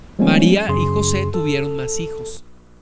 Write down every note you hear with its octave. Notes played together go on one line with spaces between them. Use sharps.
F3 G3 G#3 A#3 B3 C#4
F#2 C#3 G#4 C6
A4